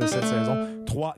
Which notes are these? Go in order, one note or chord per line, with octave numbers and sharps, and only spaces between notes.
D#4
G3
A3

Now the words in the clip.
euh, cette saison. Trois